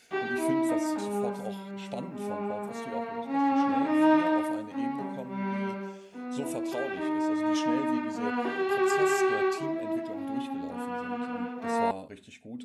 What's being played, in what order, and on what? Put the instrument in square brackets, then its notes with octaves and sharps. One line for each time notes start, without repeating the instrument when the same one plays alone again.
[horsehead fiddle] G4
E4
D#4
G#3
G3
G#3
A#3
C#4
D#4
C#4
G3
G3
B3
E4
G4
D#4
B3
G4
E4
C#4
B3
A#3